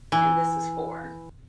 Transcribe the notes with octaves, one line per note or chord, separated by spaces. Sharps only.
E3